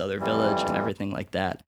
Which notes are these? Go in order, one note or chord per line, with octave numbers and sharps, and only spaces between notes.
F2 E3 G3